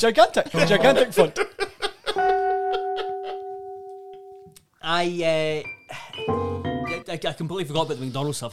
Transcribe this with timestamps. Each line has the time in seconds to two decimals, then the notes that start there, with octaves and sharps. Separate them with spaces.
0.54 E3 C#6
0.78 C3
2.16 G4 F#5
5.64 D7
6.13 A4 D#7 F#7
6.28 F#1 A#3 B3 G#4 G5 C6
6.64 D2 C3 B3 F5 A#6 G7
6.83 D6 B6 D7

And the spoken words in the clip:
gigantic, gigantic font. I, uh, I I completely forgot about the McDonald's stuff.